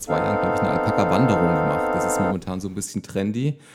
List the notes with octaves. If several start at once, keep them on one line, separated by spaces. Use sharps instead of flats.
B3 C4 D#4 A4 F5